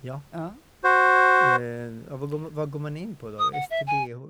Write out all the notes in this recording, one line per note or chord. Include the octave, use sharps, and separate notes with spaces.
F#4 C5
D#6
F#5
E5
G#5